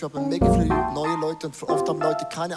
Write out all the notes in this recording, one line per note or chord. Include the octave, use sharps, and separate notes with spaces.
C#4
A#1 F2 F#3 G#3 A#3
F#4 E5 G5 A5 C6 D#6
A5 A#5 C6 D#6
C4 F4 G4
E5 F5 A5 E6